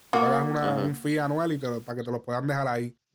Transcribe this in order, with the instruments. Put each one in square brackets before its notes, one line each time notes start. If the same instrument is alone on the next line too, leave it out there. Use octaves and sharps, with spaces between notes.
[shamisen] A#3 F#4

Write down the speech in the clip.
Tú pagas una, Ajá. un fee anual y te para que te lo puedan dejar ahí.